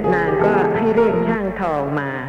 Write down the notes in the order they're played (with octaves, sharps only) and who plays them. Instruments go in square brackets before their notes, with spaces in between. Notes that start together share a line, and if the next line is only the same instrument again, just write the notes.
[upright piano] C#3 G#4
G4
E3 G#3 B3 A4
G#4
C3 A4
A#4
F3 A3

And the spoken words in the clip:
นางก็ให้เรียกช่างทองมา